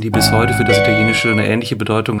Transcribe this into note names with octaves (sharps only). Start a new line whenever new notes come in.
G#1 C#4 F#5
B4 D5 C#6